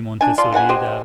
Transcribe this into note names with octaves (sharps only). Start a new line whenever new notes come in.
D4 G#5
F3 F4 D5 C6
C#3 E3 F#5 G#5
G4 C5 D#5